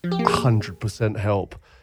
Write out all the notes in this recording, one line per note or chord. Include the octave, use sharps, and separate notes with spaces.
F3
G4
A#3
G#4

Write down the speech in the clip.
hundred percent help.